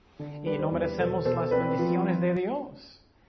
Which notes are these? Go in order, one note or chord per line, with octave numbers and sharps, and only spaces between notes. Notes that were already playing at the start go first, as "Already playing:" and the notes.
D3
G3 B4
C5
B4 D5
E2
B4
B2 A4 C5
B2 A4 C5
C4 B4 D5
F3
F4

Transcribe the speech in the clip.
Y no merecemos las bendiciones de Dios.